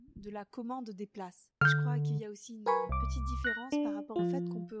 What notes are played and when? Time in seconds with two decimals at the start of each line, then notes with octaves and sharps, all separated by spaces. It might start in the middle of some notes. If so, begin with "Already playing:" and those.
1.61 D3 F6 G6
2.66 A#4 B4 G#5 B5 C#6
2.89 C2 D6
3.44 F#6 A#6
3.72 D4
4.16 F3 F4